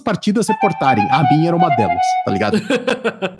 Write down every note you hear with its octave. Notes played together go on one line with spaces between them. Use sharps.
A5
G5
G5
G#5
G5
F#5
F#5
F5
G#5
F5
F#5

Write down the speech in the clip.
partidas reportarem, a minha era uma delas, tá ligado?